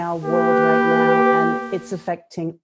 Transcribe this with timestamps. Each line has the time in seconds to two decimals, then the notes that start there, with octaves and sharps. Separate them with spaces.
0.24 A#3 G4 B4